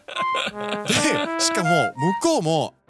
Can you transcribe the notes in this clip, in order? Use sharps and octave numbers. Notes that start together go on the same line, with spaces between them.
C6
G#3
D4
E4
F5
A#5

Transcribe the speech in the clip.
で、しかも、向こうも、